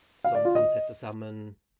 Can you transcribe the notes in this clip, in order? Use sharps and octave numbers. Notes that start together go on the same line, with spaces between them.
F5
D5
F4
D#5